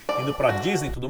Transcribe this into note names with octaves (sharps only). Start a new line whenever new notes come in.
D5
F#4